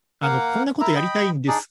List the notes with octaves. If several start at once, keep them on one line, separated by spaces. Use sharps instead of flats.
A#3 A#4 F5 F#5
E4 A#4 E5 A#5
D#5 G5 B5
D4 D#4 G#4 D5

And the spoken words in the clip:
あの、こんなことやりたいんです。